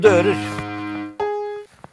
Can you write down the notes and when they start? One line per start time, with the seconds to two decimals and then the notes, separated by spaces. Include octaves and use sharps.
0.05 G#2
1.20 G#4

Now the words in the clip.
dører.